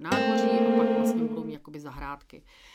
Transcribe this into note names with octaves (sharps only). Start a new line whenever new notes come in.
A3 A#3 C4